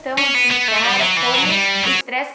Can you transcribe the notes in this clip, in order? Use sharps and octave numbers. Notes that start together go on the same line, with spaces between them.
C#4
B3
B3
A3
G3
F#3
E3
F#3
F#3
G3
F#3